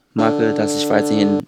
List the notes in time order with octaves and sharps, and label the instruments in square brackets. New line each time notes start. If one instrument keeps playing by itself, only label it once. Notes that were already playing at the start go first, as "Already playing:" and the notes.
[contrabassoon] D3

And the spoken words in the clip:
mache, dass ich weiterhin,